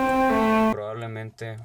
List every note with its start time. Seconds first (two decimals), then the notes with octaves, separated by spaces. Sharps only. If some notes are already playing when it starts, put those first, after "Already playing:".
Already playing: C4
0.30 A3